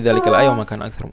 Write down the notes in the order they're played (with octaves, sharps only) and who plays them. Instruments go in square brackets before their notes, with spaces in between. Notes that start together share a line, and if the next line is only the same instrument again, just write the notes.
[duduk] F#4
F4
C#5
C#4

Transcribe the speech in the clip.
dzalikal ayat wa kana aktsarul